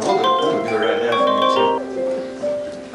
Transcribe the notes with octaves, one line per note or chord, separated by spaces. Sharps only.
F5
C5 F5 C6
A#4
F5
G5
A#4
A#4
C#5 G5 C#6
C5 D#5 C6
C#6
C5 G5 C6
G4 A#4 A#5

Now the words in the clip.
We'll do, we'll do it right now if we need to.